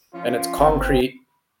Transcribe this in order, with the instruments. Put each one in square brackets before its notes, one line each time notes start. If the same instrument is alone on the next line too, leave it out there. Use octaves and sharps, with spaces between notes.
[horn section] F3 C#4 F4
[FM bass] G1 [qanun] B3 C4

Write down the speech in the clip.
and it's concrete,